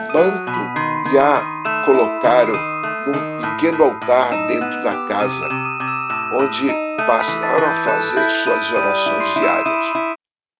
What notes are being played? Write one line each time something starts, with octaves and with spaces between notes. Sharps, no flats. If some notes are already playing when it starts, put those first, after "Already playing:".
Already playing: A3
D#6 D#7
F#3
B2
B5 B6
D#3 C6 C7
D#3
D#6 D#7
D#3
A3 E6 E7
E4
D#3
C7
D#3 D#6 D#7
A3
D#3
A2
A2
A2
D#4 E6 E7
B3
G4
C3 D#6 D#7
D#7
E6 E7
C3
D#6 D#7
C3
E6 E7
A2 E6 E7
A2
D#4
A3 D#6 D#7
B5 B6
E3
A5 A6
E3
G6
A4 F#6
E4 G6
E4 D#6 D#7
G3 D#6 D#7
D#6 D#7
E4
C6 C7
E4
E6 E7
E4 D#6 D#7
E4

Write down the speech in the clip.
manto e a colocaram num pequeno altar dentro da casa, onde passaram a fazer suas orações diárias.